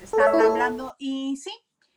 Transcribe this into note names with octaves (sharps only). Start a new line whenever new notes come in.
A4
C#5
E5
E4
A4